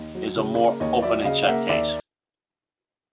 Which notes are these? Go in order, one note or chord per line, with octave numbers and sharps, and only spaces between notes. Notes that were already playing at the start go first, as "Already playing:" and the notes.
Already playing: D#2 D#5
F#3
C#3
A#3
D#2 C#5 D#5
F#3 D5 E5
C#3 D#5 F5
F5
A#3 E5 F#5
D#2 D5 E5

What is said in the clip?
is a more open and shut case.